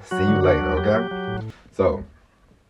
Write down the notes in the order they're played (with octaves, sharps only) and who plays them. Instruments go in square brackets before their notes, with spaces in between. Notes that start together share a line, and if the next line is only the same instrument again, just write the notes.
[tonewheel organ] F#3 F#4
D3
D4 F#4
F#3
F#3 G4
F#3
F#3
A2